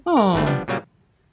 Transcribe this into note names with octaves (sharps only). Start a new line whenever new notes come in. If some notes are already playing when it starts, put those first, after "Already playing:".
A#4
G#1 G2 E3 A3 C4
F3 G3 B3 D4
A#2 C#3 F#3 G3 A#3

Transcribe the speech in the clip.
Oh,